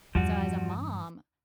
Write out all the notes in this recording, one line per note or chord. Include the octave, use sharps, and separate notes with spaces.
E2 G2 F3 G3 F#4